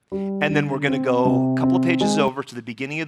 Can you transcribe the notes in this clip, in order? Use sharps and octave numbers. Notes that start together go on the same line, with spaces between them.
G3
D3
C4
C3
C4
G#3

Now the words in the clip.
and then we're going to go a couple of pages over to the beginning of